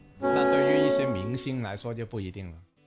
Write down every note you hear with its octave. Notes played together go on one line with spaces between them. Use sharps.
B2 A3 C#4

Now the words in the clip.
那对于一些明星来说就不一定了。